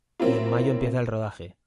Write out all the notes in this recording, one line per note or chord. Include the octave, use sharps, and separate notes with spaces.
F#3 A#3 C4 C#4 E4 F4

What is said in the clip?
Y en mayo empieza el rodaje.